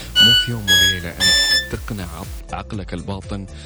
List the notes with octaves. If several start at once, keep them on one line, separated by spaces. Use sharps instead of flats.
F#6
G#6
A6